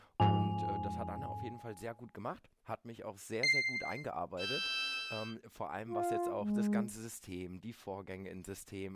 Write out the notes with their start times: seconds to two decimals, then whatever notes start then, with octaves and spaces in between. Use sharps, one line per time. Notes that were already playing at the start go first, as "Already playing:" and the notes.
0.20 F2 G#2 G#5
3.43 C7
4.39 E6 G6
5.86 F4
6.41 G#3